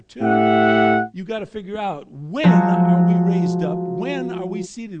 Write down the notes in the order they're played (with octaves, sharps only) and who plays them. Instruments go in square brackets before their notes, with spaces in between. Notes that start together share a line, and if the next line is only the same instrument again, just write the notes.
[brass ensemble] A2 G4 E5 F#5
[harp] F3 F#3 G#3 F#4